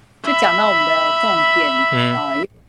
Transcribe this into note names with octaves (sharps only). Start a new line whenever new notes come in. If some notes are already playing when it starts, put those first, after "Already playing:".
E5 B5